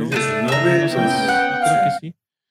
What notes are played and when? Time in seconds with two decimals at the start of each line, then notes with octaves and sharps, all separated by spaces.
0.12 A3 D4 D#4
0.48 E5 A#5
0.89 B3 C#4 G5
1.28 F#5
1.61 F5